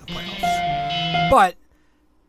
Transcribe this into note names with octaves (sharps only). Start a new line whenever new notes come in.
F3
G3
F3 F5
D3
E3
F5